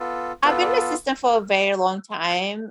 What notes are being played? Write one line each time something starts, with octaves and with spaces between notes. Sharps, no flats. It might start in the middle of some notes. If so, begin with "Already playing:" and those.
Already playing: B3 F4 A4
B3 F4 A4 C5
D5